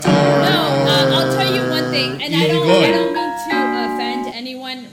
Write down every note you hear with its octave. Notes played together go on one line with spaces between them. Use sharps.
C#2 F#2 D#3 A#3
A#4
E4 A#4 C#5 A#5
F4
F5 A#5 G#6
A#3 D4 F#4 G#5 B6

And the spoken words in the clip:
or No, or uh, I'll tell you one thing, and I don't, I don't mean to offend anyone